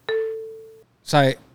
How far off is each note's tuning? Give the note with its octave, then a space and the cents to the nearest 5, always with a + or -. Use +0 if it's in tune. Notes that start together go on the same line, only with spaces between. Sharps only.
A4 +15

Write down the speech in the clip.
¿sabes?